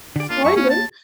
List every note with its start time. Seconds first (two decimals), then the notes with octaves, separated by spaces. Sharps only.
0.16 D3 D5
0.30 A#3 D4 F4
0.44 F#2 E5 A5 C#6
0.56 A#3 C#4 C#5
0.70 A5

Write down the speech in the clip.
Freundin,